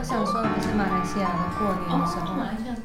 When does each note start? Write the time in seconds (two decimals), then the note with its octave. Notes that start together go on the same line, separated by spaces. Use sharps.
0.09 C6
0.18 C#6
0.26 D6
0.35 D#6
0.43 D#2 D3 F#3 A3 E6
0.90 D6
1.25 C6
1.36 C#6
1.57 D6
1.68 C#6
1.99 D6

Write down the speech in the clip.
我想说不是马来西亚的过年的时候。哦、马来西亚。